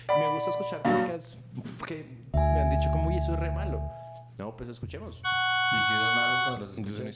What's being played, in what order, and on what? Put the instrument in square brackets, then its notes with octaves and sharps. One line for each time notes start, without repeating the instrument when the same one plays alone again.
[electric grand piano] D5 B5 [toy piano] F#5
[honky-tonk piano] G2 A#2 F#3 [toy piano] F5
[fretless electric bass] D2 [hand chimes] E5 G#5
[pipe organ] F#5 C#6